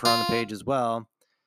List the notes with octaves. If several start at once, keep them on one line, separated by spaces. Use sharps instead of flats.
F4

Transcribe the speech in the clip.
her on the page as well,